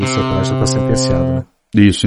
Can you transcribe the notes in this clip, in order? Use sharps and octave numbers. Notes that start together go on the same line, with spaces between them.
C3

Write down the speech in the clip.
E Satanás já está sentenciado, né? Isso.